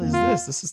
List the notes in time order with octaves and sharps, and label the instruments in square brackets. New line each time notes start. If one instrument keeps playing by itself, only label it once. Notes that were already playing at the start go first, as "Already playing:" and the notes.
Already playing: [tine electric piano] F2 A#3
[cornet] F4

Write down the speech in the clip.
is this? This is